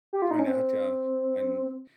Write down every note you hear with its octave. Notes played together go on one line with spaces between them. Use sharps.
G4
F4
D#4
C#4
C4